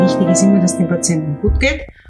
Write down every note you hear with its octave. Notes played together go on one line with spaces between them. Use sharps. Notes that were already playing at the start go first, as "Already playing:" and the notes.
Already playing: C3 F3 A#3 C4 C5
D#4 D#5
E4 E5
C3 F3 A#3